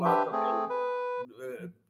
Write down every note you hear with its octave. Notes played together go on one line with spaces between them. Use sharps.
D4 G4 B4 C5 E5
A3 C4 G#4
B4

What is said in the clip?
lado também é,